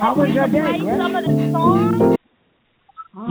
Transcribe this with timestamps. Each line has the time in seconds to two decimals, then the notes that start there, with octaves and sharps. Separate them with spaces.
0.15 D#3 G3 D4
0.53 F3 A3 D#4
0.89 A3 C4 G4
1.26 D3 A3 C4
1.63 A2 F3 A#3
2.00 F3 A3 C4 G4 A#4